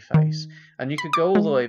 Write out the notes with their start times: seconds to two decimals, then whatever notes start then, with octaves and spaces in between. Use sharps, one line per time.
0.14 D#3
0.98 B5
1.13 D6
1.35 G#3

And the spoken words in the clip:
face, and you could go all the way